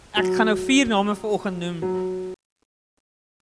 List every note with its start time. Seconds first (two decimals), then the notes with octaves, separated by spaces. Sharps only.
0.17 F#3
1.82 F#3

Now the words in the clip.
ek gaan nou vier name vir oggend noem.